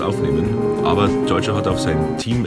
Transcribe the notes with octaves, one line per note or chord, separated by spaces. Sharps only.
G3
C2 G#3
A#2
D#3 G#3
G#3
C3 G3
F2 G#3
C#3 D#4
D#3 C#4
C3 D#4
D#2 G4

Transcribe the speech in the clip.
aufnehmen. Aber Giorgio hat auf sein Team